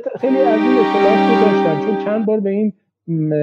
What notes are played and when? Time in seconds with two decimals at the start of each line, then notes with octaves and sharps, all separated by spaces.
0.23 G3 C#4 D#4 G4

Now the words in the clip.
خیلی از این اطلاعات رو داشتن چون چند بار به این